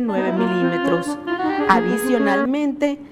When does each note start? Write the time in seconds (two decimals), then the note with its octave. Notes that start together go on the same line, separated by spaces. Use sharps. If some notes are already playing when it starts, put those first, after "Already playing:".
0.08 D4
0.15 B3 D#4
0.25 B3 E4
0.37 A#3 F4
0.60 C4
0.82 C#4
1.05 D4
1.27 E4 F4
1.39 F#4
1.42 D#4
1.50 G4
1.57 D4
1.61 G#4
1.72 A#3 G#4
1.88 B3
2.03 C4
2.17 C#4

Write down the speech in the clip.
9 milímetros. Adicionalmente,